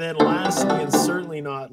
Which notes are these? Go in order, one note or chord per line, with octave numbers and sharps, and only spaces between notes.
D2 A4 C5
G4 B4
C3 G3
F#4 A4
D2 G4 B4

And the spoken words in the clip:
then, lastly, and certainly not